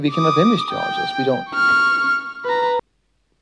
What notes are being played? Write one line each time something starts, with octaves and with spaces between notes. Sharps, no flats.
D6 D#6
G5
C#6 F6
B4 A#5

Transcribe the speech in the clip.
became a famous geologist we don't